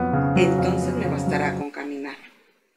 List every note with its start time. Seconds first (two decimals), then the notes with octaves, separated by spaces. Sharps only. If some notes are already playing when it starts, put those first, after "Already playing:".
Already playing: F2 F#3 B3
0.13 C#3
0.36 F#3
0.58 F2
0.81 B3
1.04 C#3
1.27 F#3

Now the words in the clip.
Entonces me bastará con caminar.